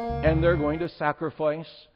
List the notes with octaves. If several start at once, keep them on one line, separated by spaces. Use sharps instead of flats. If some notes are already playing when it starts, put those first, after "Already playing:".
Already playing: A#3
C#2
C#2
C#2